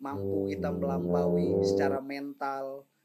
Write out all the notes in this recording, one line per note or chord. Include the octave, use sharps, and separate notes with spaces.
G2
F2
F2
G2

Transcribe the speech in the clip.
mampu kita melampaui secara mental